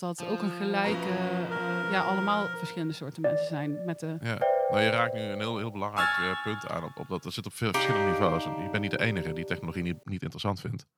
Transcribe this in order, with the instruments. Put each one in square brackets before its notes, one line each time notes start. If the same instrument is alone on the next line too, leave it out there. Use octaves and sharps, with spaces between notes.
[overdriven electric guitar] F3
[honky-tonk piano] F#2 B2 A#5
[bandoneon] A#4
[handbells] D5
[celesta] B4 C5 D5 E5 G5
[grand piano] G#5 C#6 E6 F6 G#6 A6
[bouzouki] D4 D#4 G4 F5